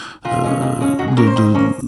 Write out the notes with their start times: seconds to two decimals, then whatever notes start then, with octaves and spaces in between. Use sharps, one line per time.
0.25 A#2 F4
0.43 G#3 C#4
0.62 A#2
0.80 G#3 C#4
0.99 D#3 F#4
1.08 G#4
1.17 A#3 C#4 A#4
1.27 C5
1.36 D#3
1.54 A#3 C#4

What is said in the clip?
uh, de, de,